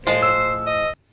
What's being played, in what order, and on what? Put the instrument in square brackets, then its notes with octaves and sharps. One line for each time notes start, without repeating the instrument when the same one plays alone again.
[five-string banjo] F3 G#3 [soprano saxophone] C5
[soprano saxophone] C5 [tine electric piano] E6
[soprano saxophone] D#5